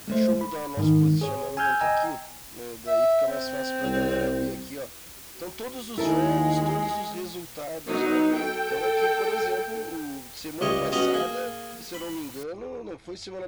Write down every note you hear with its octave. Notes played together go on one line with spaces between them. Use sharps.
G#3 A3 C5
B5
G#2 D#3
G#4 C#5
G#5 E6 F6 G6 G#6
D#5 G5 G#5 A#5 E6
E5
C4
C2
D#2 G#3 E4 A4 A#4
F#3 B3 D#4
A4 G5
C#2 G3 C#5 D#5
B3 C#4 F#4 D#5 A#5
A#3 G#4
B5